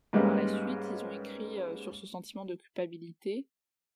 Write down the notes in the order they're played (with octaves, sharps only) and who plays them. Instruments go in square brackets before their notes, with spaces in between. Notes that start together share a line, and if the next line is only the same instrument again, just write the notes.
[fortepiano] G#2 G3 G#3 A#3 B3 C#4